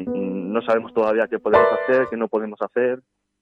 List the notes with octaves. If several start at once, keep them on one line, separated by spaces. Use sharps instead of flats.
B3
A#4 B4 D5 E5 A5 C6